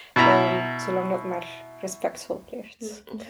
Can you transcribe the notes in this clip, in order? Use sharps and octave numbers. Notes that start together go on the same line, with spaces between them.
B2 E4 E5 A#5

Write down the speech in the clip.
Um, zolang dat maar respectvol blijft.